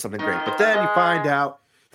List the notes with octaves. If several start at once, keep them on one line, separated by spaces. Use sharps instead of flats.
D#3 D#4
F4
D#5
C5
F5
G#3 D#5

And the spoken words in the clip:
something great. But then you find out